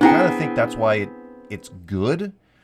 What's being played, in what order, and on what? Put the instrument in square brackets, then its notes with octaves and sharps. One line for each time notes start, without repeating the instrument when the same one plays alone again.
[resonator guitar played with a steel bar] B3 C4 G#4 [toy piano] D4 E4 G5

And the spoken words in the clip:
kind of think that's why it, it's good,